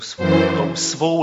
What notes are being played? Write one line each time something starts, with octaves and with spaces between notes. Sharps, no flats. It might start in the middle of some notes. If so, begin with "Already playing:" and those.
F#2 E3 C5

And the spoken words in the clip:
svou, tou svou